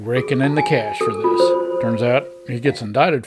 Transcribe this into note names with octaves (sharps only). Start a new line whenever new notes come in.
G#4
A5
G#5
A4
F4
C5
F5